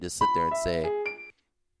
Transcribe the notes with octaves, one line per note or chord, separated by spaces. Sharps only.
B5
E5
G#4
D7